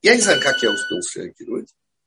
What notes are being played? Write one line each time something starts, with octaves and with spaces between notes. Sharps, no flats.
F#6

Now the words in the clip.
Я не знаю, как я успел среагировать.